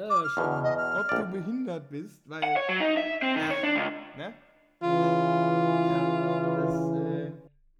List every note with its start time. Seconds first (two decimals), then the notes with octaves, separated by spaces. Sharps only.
0.09 D6
0.23 F6
0.37 E2 B2
0.63 D#5
0.77 F6
1.09 A#1 D5
2.43 F#5
2.57 C#5
2.69 F#3
2.80 D#4
2.97 E5
3.22 C4
3.36 D#3
3.51 C#5
3.63 D4
3.76 C#2
4.83 C#3 E3 F4